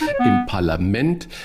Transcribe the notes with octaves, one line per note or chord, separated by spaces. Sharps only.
D#4
D5
C#5
B3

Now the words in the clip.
im Parlament,